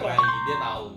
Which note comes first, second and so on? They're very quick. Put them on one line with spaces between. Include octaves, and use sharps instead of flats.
C#6 G6 C6 A#5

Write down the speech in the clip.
rai, dia tahu.